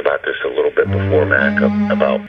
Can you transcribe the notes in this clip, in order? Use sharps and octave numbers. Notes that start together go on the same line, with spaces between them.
G2
G#3